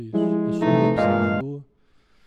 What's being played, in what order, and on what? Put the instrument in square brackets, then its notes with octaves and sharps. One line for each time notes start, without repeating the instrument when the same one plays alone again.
[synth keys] F3 G3 E4 [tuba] G#3
[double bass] C3 E3 [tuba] A3 [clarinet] D#4
[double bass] G2 G#3 [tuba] A#2 [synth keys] D#5 [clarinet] F5